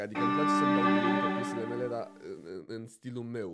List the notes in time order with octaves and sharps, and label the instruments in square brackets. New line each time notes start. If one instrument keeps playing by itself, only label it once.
[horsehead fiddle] G3 D4